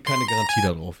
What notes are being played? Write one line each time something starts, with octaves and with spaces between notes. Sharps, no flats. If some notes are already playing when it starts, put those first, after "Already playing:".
C6
A#5
G#5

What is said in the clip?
keine Garantie darauf.